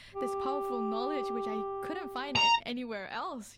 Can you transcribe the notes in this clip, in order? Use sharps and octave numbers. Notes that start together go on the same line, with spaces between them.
G4
A#5